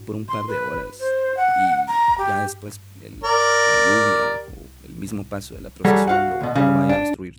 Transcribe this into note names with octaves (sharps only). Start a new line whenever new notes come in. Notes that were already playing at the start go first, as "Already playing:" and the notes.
C6
B4
C5
F#5
A#5
G4
A#4 D5
F#3 G3 F#4 G#4 A4
F#4 F5 F#5
D2 B2
C#3 G3
D4